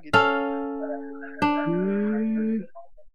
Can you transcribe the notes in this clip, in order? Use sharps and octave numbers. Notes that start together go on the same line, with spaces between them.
C#4 A4 F5
D4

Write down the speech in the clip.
gitu. Hmm.